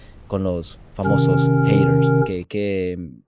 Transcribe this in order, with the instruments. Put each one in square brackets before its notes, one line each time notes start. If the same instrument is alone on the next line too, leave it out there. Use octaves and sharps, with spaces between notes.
[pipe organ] C3 D#3 C#4 A#4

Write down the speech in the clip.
con los famosos haters, que, que